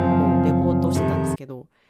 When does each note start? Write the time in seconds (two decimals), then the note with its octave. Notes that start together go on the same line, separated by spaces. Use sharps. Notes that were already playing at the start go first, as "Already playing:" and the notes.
Already playing: F#2 C#3 F3 C4
0.95 F2 C3 D#3